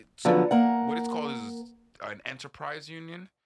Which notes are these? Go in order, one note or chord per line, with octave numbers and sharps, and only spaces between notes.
D3 F3 F#3 B3
A#3 A#4 F#5